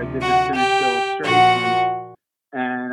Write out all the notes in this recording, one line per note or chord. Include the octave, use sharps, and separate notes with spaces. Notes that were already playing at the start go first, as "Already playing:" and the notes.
Already playing: D2 C3 F3
F#4 F#5
G4 G5
A#2 F3 F#4 F#5